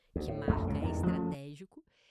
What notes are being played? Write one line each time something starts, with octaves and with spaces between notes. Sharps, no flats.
D2
A2
D#1 A#1 F2 A3
C#2 G#2 C#3
E2 G2 D#3
F3 A3 C#4